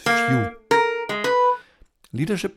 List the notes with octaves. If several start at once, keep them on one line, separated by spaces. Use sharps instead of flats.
A#3
A#4
G#3
B4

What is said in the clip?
few. Leadership